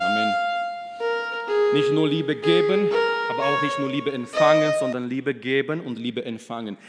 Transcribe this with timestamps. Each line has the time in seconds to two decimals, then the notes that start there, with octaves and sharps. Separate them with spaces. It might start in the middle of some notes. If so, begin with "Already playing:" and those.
Already playing: F5
1.00 A#4
1.48 G#4
2.43 G#4
2.91 A#4
3.39 C#5
4.34 D#5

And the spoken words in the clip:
Amen. Nicht nur Liebe geben, aber auch nicht nur Liebe empfangen, sondern Liebe geben und Liebe empfangen.